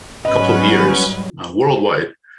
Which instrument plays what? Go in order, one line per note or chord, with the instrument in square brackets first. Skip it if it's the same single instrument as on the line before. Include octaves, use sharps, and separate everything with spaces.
[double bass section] G#2 F#3 G3 [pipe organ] B3 C#4 [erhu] B4 [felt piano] D#5